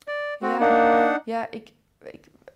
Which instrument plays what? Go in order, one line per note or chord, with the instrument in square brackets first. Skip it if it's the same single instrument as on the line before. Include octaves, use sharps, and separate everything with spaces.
[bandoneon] D5
C4 F#4
[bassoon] A#3 [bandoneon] D4 D#4 F#5